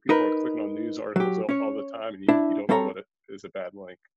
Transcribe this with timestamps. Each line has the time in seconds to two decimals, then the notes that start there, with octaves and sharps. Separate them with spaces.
0.09 D#4 A#4 B4
1.16 F#3 G4
1.49 C#4 C#5
2.29 D4 E4
2.69 G3 C4 A4 C#5 G5 A#5